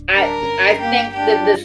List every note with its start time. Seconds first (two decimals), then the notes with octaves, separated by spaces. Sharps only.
0.15 D4 A#4
0.80 A#3 G4
1.13 D4 G4